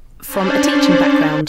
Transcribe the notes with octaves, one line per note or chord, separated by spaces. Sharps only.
C#4 D4 C5 D5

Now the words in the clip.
from a teaching background.